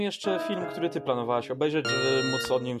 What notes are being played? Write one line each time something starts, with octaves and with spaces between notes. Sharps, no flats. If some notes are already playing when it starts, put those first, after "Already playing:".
D#4 E4 E5
C#3 F5
A#2 F6 A#6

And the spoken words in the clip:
jeszcze film, który ty planowałaś obejrzeć, żeby móc o nim